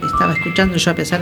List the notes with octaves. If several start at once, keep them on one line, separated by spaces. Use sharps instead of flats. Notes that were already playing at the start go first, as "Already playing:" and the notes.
E6
D6
E7
C7